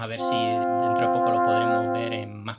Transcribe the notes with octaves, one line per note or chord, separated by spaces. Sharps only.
C4 F4